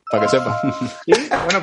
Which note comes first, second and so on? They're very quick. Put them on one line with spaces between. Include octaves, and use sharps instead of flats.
E6 D#5 F5 C6 F6